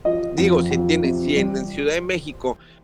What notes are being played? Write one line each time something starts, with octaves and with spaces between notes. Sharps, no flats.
F3 D#5
F2
F2
C3
G3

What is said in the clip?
Digo, si, tiene, si en Ciudad de México